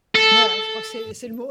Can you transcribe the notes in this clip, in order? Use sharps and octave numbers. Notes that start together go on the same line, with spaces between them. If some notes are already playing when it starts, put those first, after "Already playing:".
A4